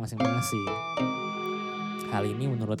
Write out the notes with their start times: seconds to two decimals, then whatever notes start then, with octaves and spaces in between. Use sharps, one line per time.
0.20 C3 C#5 F5 D6
0.67 E3 A4
0.97 C3 D#3 G#3 F#4 D5